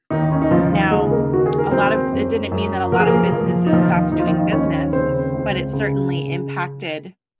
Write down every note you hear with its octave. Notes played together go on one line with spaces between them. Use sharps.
D#2 D#3 D#4
C#4
D#4
D#2 F3 F4
C#3 G#3 G#4
A#3 A#4
D#2 F#4
G#4
A#4
F#3 C4 C5
F#2
F#2
F3 A#4
G#4
A#3 A#4
F3
D#4
D#2 F3 F4
F3 D#4
F4
D#3 D#4
D#2 C#4 C#5
C#3 C4 C5
C#2
C#3
C#3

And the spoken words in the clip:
Now, a lot of it didn't mean that a lot of businesses stopped doing business, but it certainly impacted